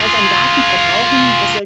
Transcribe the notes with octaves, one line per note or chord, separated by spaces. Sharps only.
F4 G#4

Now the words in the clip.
alles an Daten verbrauchen. Das ist ja,